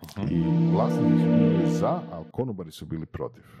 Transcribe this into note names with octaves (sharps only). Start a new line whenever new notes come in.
E3 A#3 D4